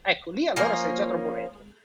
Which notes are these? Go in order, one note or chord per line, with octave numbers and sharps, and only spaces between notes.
F3 A#3 C#4 A#4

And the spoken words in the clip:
Ecco, lì allora sei già troppo vecchio.